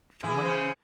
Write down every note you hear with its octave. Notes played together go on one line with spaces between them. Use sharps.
E3 E4 G#4
C#3 C#4 C5